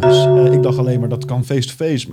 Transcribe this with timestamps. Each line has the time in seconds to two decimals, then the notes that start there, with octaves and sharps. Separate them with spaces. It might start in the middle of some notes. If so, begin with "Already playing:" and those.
0.03 C#3 F#4 E5 A#5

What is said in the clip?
Dus eh, ik dacht alleen maar dat kan face-to-face.